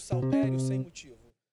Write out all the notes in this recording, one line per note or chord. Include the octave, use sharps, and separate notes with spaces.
B2
C3
C#4
C3